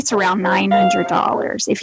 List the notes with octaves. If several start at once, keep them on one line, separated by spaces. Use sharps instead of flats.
C#2
C3 F3
C#2 F5
C3 F3
C#2